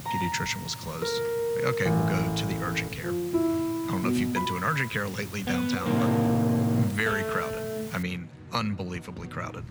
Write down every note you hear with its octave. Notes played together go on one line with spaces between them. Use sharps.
A#5
A#4
A1
F3
E4
B2
B5
B3
A2 C3 D#3 A#3
A3